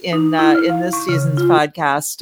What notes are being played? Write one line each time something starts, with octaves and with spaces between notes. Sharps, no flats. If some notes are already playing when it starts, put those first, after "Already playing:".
D#4
E4
F6
F5
C#6
C#3
F4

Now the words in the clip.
in uh, in this season's podcast.